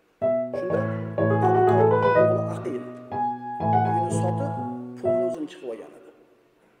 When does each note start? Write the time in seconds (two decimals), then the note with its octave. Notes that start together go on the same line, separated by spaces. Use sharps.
0.21 B2 E5
0.54 C#5
0.70 A2 E3 C#5
1.18 A2 E3 C#5
1.30 G#4
1.42 F#4
1.55 F#4
1.66 A2 E3 G#4
1.79 A4
1.91 B4
2.03 B4
2.15 A2 E3 D#5
2.64 B2
3.11 B2 G#5
3.60 A2 E3 G#5
3.73 F#5
3.85 G#5
4.08 A2 E3
4.57 B2
5.05 B2 E5